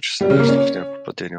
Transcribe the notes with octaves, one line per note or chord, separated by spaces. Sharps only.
G3
C#3
A#3
C#4